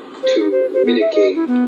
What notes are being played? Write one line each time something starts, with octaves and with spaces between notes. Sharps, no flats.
C5
D#4
C5
C5
B3
E5
D#5
E4
B3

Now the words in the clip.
to mitigate